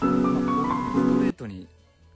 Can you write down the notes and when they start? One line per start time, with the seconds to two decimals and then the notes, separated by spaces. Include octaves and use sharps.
0.02 C#3 F#3 B3 E6
0.24 D6
0.48 C#6
0.64 B5
0.71 C6
0.94 C#3 F#3 B3